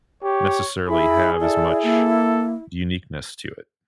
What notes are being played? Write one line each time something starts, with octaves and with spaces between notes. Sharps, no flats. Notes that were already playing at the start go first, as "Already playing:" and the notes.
G4 C#5
E4 G#4 B5
E4 A4 D5
A#3 A4